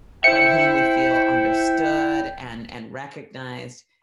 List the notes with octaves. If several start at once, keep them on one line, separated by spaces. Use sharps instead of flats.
E4 C5 E5 G5 C#7